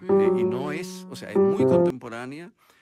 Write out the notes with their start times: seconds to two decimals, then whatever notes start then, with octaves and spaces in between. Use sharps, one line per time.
0.09 G3
0.25 F#3
0.41 F#3
1.35 G3
1.59 C3
1.71 F3